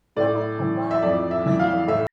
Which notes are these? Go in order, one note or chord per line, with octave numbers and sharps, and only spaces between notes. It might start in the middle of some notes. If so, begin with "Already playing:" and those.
A2 D5
E3
E5
F2 D5
E5
E3
F5
A2 E5